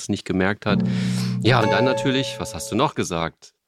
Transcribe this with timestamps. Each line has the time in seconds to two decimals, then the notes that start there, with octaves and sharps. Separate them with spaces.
0.70 B2 F#3 A3
1.60 A4 C#5 A5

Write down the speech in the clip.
es nicht gemerkt hat. Ja, und dann natürlich, was hast du noch gesagt?